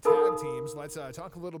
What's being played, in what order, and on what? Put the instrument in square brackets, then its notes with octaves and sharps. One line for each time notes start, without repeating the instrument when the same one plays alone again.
[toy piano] D#4 A4 A#4 F5 B5 D#6